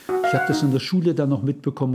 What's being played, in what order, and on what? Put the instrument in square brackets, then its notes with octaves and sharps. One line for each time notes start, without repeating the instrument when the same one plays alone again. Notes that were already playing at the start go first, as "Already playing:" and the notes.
[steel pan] F#4
F5
F#5
D#4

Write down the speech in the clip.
ich habe das in der Schule dann noch mitbekommen.